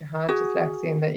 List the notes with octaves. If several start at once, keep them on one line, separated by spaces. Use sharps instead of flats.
F#4 G#4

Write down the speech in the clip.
you had dyslexia and that